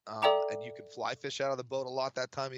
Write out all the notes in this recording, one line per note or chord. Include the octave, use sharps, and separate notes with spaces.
A4 D5 E5 G5 A#5 D6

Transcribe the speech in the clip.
Um, and you can fly fish out of the boat a lot that time of